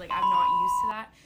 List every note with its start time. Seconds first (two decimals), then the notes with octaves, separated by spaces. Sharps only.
0.11 C6
0.22 B5
0.34 B5